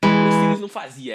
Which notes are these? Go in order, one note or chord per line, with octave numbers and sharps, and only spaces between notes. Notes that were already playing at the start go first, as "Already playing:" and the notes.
E3 G#3